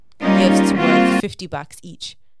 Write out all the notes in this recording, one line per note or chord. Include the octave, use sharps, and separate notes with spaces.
G3 A#3 C#4 D#4 F4
G3 A#3 C4 F4 F#4